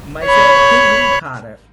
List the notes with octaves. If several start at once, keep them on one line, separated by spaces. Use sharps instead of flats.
C#5 B5